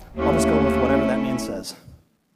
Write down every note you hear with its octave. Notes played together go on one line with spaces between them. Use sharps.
D#2 A3 C#4 E4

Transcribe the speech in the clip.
I'll just go with whatever that man says.